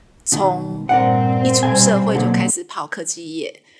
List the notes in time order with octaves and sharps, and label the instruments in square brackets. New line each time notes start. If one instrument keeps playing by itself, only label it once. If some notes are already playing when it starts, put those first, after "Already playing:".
[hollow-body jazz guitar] B2 D#3
[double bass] G2 A#2 [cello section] C4 C5 [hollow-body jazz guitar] A#4 D5 F#5
[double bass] B2 G3 [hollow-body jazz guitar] F5 G#5
[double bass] B2 F#3 [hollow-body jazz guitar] D3 A#3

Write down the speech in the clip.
从一出社会就开始跑科技业。